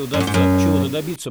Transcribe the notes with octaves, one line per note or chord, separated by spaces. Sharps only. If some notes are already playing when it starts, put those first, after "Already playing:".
F#2
E2
G#2
F#2